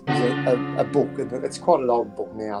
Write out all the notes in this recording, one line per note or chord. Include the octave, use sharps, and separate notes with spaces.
C#3 D4 F4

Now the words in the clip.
There's a, a, a, book, and it's quite an old book now.